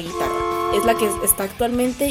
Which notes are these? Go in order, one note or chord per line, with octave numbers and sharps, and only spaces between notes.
F4 A4 C6 C#6